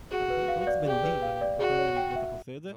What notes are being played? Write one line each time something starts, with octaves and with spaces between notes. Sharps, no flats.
F#4 G#4
B4
F5
D5
G4 G#4
B4
F5
D5
F#4 G#4
C#5
G5
E5